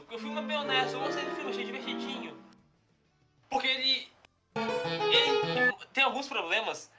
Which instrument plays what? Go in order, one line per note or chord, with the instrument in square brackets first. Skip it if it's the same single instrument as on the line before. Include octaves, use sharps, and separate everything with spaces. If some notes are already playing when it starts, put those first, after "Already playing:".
[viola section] A3 C5
D3 G4 G#4 A#4 D5
F#3 D4 E4 F4 G#4 D#5
G#3 G4
G3 A#3 C#4 E4
[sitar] A3
B4
E3
G#4
A#4
G#4
E3
B3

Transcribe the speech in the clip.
Porque o filme é bem honesto. Eu gostei do filme, achei divertidinho. Porque ele. Ele tem alguns problemas.